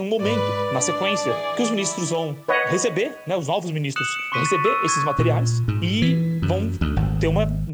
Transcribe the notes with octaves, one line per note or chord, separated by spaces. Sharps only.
G#2 B4 D5
D4
E3 G#4
E4
B4 C#5 D#5 F#5
D#6 F#6 C#7 E7 F#7
C#7 D7
C6 C#6 F#6 B6 D#7
A6
E6 D#7
C#6 G#6 A6
A#2
G#2
E3
F#2
D2
G#1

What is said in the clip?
um momento na sequência que os ministros vão receber, né, os novos ministros receber esses materiais e vão ter uma,